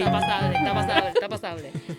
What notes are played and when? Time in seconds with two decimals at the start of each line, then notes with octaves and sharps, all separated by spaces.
0.06 F#2 C#3 F#3 F5
0.22 G#5
0.41 F#2 C#3
0.55 G5
0.72 F#2 C#3 F#3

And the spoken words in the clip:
Está pasable, está pasable, está pasable.